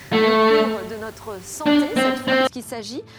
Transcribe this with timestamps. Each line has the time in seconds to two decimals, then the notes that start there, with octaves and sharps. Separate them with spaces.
0.13 A3
1.66 D4
1.97 C4
2.28 C4